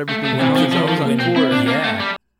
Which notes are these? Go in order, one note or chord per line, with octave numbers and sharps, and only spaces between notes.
A3
A3
E3 C4
F3
F3
F3
A#3
C4
C4 E4
D4
A#3
A3
G3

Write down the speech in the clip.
everything down as I was on when- tour. Yeah.